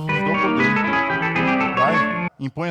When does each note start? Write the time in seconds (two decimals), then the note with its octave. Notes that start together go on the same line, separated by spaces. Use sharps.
0.09 G3 B4
0.34 A#3 D#4 C#5
0.59 G#3 B4
0.76 A4
0.84 C#4 E4
0.93 G#4
1.10 E3 G4
1.22 A4
1.35 G3 C4 E4 G#4
1.48 G4
1.61 F#3 A4
1.77 C#5
1.86 A3 D4
1.94 C#5
2.11 F3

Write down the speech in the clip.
vos dou poder. Vai, impõe